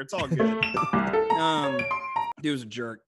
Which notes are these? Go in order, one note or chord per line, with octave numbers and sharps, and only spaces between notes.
A3
E7
D6
C2
A4
A#5
C#5
D7
C6
A#5